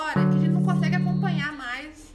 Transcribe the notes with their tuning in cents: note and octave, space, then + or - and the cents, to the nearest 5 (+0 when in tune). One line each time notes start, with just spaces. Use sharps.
D3 +15 F#3 +15